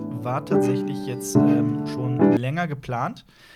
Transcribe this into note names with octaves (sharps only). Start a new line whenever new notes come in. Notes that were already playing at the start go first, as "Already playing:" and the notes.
Already playing: A2 E3 B3 D4
G3 D4 G4
D3 A3 D4
E3 G3 D4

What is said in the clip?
war tatsächlich jetzt ähm, schon länger geplant.